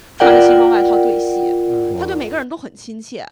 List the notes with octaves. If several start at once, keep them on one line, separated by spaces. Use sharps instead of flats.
F4 A#4 D5 F#5 G5